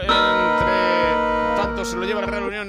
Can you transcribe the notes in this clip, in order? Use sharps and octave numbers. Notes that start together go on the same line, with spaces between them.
A#3 D#4 B4 E6 F6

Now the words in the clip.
Entre tanto se lo lleva el Real Unión.